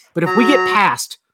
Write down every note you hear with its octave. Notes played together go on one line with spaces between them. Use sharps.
F#3 A#5